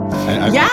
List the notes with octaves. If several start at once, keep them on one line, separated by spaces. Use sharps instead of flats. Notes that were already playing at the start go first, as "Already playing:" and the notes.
Already playing: G1 G2 E3 A3
G1
E3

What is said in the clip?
I, I- Yeah.